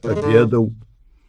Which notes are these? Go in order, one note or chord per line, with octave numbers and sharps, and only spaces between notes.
A#2
D#3
G#3
D3